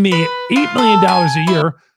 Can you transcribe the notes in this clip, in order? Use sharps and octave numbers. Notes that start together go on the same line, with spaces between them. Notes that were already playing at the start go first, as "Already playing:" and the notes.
B4
F4
A4
G#5
E4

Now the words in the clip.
me $8 million a year,